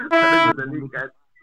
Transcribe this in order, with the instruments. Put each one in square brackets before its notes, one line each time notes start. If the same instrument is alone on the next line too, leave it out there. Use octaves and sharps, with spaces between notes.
[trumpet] E4